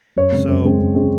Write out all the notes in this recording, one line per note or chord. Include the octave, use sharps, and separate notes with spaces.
F#2 C#5
C#3 G#3 C4
F#2
C#3 G#3 C4
F#2
C#3 G#3 C4